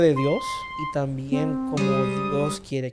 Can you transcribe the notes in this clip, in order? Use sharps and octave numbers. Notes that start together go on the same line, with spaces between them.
C6
C4
G3 G#3 C5 D#6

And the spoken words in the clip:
de Dios y también como Dios quiere